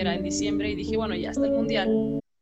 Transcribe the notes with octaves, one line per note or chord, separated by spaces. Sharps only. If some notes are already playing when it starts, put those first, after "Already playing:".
Already playing: E2 D3 G3
D4
D3
E2
A3
D3
C#4
D3
A3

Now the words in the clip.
era en diciembre, y dije, bueno, ya está el Mundial.